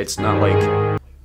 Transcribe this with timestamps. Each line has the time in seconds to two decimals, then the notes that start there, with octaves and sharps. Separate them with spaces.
0.17 G2 D#3 G#4
0.50 G#2 D#3 G#4